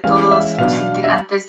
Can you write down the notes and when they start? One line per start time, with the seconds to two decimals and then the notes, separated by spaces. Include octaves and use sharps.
0.04 E3 G#3 C#4 F5
0.31 E5
0.58 B2 F#3 B3 D4 F5
1.04 E5